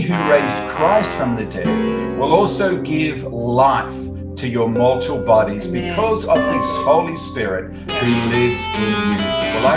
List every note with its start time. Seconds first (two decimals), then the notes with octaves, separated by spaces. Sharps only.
0.10 G#2
0.76 F2
1.64 A3 C#4 F#4 G#4 A#4 B4
4.76 B4
6.35 C4 D5 C6 C#6
7.90 G#4
8.04 A#2
8.34 A4 A5
8.74 G#3
9.19 E4
9.42 G2 G3